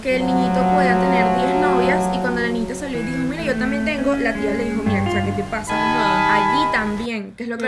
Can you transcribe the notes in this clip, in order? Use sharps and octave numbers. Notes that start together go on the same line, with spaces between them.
A1 F3 F#3
E3
A3
C#4
G#3
G2
F4
D3
D#3 G4 G#5 A5 B5